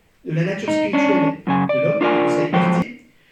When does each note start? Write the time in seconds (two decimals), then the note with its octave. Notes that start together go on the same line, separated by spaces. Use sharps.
0.68 D#4
0.93 C#4 D4
1.47 F#2 C#3 G#5
1.69 D5
2.01 D4 F4 A#4 D5 G#5
2.53 G#2 F3 F#3 C5 G5